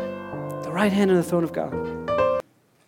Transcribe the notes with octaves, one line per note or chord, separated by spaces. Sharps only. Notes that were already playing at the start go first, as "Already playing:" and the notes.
Already playing: G1 C5
D3
F2
E3
E2 A#4
D5
C5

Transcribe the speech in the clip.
The right hand of the throne of God.